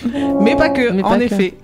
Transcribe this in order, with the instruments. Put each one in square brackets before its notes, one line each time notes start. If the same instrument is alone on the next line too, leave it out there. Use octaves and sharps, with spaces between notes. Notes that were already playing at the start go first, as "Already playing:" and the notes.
[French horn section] F2 A2 C#4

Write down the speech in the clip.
mais pas que, Mais en pas que. effet.